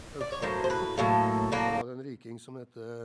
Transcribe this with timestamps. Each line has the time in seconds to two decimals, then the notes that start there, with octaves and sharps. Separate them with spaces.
0.21 D5
0.32 C#5
0.42 A2 F#3 A#3 C5
0.64 C5
0.70 B4
0.97 A2 F#3 A#3 A4
1.52 A2 F#3 A#3